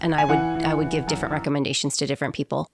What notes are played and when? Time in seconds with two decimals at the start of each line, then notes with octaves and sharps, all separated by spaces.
0.18 G#5
0.29 E3 F#5
0.55 E3
0.82 E3
1.07 F#2